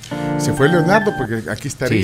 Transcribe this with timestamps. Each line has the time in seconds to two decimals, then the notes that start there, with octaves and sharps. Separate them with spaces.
0.11 D3 F3 A#3 D4
0.57 G5
0.94 A5
1.01 G5